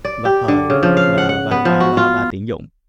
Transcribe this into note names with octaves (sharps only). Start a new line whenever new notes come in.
D5
G4
D3
C#3
F3
F5
F#5
F#5
B3
F3
F#4
F4